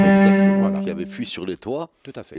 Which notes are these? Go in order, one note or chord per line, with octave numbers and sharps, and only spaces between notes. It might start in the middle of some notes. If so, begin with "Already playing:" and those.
Already playing: G3